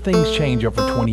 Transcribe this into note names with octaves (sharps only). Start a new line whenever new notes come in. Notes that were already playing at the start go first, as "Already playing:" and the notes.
A3
C4